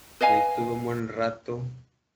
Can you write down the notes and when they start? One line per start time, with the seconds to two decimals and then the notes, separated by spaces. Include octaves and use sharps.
0.21 B4 D#5 F5 G#5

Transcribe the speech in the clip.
y ahí estuve un buen rato